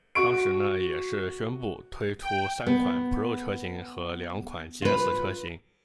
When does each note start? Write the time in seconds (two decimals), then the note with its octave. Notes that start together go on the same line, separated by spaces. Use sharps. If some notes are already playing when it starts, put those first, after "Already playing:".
0.15 F#4 C#6 D7
2.22 G5
2.67 B3
4.82 F4 B4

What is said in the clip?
当时呢，也是宣布推出三款 Pro 车型和两款 GS 车型，